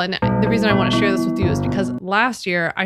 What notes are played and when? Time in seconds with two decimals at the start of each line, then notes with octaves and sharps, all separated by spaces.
0.22 B1 G3
0.46 A2 G3
0.70 B1 B3
0.93 E3 B3
1.18 E3
1.42 G1
1.65 B2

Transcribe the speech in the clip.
And the reason i want to share this with you is because last year i